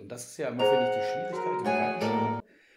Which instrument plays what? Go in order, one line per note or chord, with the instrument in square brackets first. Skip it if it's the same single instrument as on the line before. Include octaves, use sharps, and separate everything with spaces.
[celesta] G#4 C5 F7 [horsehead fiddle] F#5 [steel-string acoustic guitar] A#5
[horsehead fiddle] F#3 A#4 [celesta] F#4
[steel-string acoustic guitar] A3 C#5 G#5 [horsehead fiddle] G#4 F#5
[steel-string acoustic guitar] A2 A4 D5 [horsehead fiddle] A#3 A#4